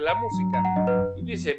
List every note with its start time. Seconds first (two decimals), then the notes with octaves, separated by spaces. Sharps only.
0.09 G#2 A#5
0.31 F#3 D4
0.54 G#2 A#5
0.65 F#5
0.76 F#3 D4 D#5
0.87 B4
0.98 F#2
1.21 F3 B3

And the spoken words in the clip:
la música. Y dice,